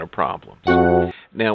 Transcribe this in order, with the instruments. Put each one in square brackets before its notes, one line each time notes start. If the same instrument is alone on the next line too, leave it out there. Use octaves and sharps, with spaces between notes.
[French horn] F2 [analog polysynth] C4 F#4 F#5